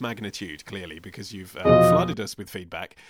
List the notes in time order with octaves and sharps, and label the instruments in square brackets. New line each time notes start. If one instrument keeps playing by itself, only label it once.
[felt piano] E2 B2 F3 [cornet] D#5